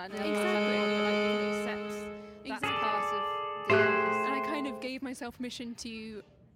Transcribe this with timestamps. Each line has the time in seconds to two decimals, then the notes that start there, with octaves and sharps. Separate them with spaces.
0.13 G#3 A4
2.63 G#4 A4 D5
3.70 A3 G4 G#4 C5 F#6